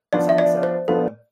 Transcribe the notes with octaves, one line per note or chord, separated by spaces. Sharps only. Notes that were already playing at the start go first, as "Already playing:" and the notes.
F3 B3 D4 F4 B4 D5
E5
D5
C5
F3 B3 D4 F4 A4 B4